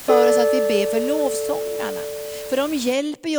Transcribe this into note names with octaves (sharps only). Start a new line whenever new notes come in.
A4 D5